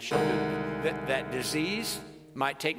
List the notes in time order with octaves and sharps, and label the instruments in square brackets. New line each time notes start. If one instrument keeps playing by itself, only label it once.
[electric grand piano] C2 G#3 F#5 [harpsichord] D3 D#3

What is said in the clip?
shall do to me. That, that disease might take